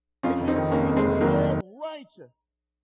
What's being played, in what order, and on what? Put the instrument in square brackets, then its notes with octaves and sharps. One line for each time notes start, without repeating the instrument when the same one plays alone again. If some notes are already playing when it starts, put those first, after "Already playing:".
[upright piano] F2 [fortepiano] C#4 F4
[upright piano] F1
[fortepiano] C4 D#4
[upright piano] D#3
[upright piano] F1 [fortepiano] A#3 C#4
[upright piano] F2
[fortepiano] G#3 C4
[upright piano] F1
[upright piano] D#3 [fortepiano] F#3 A#3